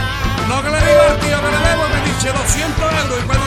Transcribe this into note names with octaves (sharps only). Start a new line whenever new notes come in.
F3
D4 G4 D5 D#5
D4
G3 A#3 C4 D4 E4 F4
A#2 B3 C#4 G4 E5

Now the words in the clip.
Lo que le digo al tío que le debo me dice 200 euros y cuando